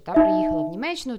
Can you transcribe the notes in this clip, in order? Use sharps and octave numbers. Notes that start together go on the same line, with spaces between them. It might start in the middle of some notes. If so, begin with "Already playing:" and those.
D#4 E5